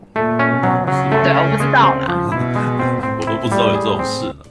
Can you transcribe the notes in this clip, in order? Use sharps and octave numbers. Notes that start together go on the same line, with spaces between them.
A#2 A3
C#4
B2
F#3
C#3 F#3
A3
C#4
G#3
C4
F3
B2 E4
G#3
C4
A2 C4
E4
G3
G#4
C4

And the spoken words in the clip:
哦，哦，是吗？对啊，我不知道啦，我都不知道有这种事呢。